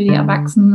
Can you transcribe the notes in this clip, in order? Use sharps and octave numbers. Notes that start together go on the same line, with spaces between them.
D3